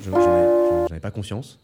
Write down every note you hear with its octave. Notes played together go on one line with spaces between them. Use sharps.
D4 F4 G#5